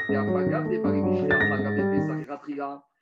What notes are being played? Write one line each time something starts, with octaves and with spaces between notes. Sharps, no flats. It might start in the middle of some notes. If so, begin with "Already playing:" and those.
Already playing: A#6
G#2
F#3
D#3
A3
G2
F#3
D3
A6
G#2 A#6
G#2
G3
D#3